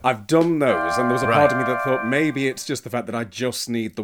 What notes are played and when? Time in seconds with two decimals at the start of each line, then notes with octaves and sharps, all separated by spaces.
0.68 D5 E5 F5 G5 C6 D6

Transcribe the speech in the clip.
I've done those, and there was a Right. part of me that thought maybe it's just the fact that I just need the